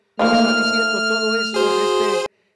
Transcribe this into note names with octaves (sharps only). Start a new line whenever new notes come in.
D#3 F3 A3 A#3 F6
F#4 G#4 C5